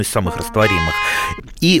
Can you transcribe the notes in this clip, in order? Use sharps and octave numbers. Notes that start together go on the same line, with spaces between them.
A#3
G#4 C6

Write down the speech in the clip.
из самых растворимых. И